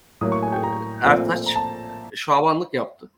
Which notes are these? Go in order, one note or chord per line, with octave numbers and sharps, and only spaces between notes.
A2 F#3 A#3 D#6
C#6
G#5
G5
A#5
A#2 F3 A3 C4
A#5
A5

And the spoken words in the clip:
e, Ertaç şabanlık yaptı.